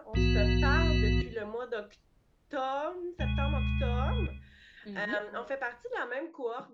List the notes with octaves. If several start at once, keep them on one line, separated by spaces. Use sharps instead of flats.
A#1 G#2 E3 B3 F#4
C#2 B2 G#3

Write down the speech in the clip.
On se parle depuis le mois d'octobre septembre-octobre. Mhm. Euh, on fait partie de la même cohorte.